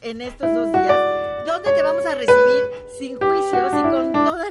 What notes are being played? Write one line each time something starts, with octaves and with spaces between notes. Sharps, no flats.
E4
F#4
D5
C#5
B4
G4
F#4
D4
E4
D4